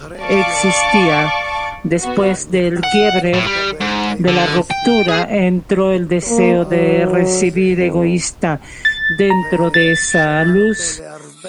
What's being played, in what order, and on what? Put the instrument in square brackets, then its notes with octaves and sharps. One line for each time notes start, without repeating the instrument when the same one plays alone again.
[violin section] D5 F5 A5 C#6 D6
B3 F#4
[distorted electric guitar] F#5
A2
G3
G#2
D3
G5
G#4
[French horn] A#3
F#3
F2
[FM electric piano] A6
A#5
A6